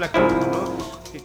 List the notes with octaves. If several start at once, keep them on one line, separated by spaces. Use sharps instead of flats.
C2 G#2 F3 E4